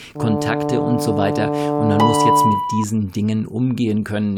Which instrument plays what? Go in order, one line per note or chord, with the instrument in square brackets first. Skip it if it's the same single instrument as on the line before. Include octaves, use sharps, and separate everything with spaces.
[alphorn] D3
[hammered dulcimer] B5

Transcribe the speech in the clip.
Kontakte und so weiter und man muss jetzt mit diesen Dingen umgehen können.